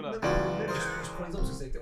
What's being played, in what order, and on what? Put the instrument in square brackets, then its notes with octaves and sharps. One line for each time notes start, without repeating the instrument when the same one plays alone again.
[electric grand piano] C#2 E3 D5 [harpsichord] B3 F4 F#4
[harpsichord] G#4 A#4 C5
C2